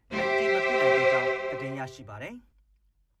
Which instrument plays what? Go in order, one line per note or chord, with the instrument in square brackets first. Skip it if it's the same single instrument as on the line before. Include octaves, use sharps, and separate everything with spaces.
[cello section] G4 C5 E5